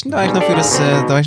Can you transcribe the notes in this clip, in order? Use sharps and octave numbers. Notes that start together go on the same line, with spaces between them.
G#2 B2 G3
D4 G4 A4 D5
G#2 D3 G#4 F5 A#5
B2 D3 C4
B2 D#4